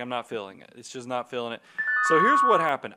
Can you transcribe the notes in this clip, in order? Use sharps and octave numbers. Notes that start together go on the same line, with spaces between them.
A6
F#6
D#6
C#6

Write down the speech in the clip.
I'm not feeling it. It's just not feeling it. So here's what happened.